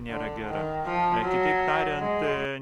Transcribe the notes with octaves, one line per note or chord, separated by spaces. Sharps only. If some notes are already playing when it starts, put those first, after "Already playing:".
D3
D#3
F3
F#3
G#3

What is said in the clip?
nėra gera. E, kitaip tariant, e,